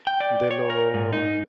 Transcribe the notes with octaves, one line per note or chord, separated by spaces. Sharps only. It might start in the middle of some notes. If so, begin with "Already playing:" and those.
G5
D5
C#5
A#4
G#2
D#4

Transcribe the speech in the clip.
de los.